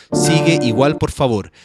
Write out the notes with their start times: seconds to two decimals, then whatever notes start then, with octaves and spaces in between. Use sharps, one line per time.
0.12 D3 F#3 A3 D4 F4